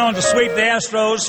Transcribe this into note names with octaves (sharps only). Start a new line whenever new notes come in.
C#5
D#5
A#4